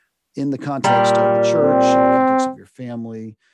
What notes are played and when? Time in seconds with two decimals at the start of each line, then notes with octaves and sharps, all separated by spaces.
0.84 A#2 G3 A#4
1.62 C4